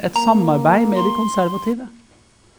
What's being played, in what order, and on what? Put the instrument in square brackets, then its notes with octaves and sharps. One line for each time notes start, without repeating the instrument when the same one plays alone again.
[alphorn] A#3 [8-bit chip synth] A#5
[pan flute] C6